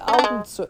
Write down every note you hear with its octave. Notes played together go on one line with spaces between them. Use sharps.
C#4
D#4
D4
G#3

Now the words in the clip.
Augen zu